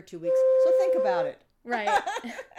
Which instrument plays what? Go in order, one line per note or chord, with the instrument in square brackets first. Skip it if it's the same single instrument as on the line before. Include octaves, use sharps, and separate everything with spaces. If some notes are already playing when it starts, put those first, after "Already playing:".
[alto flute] C5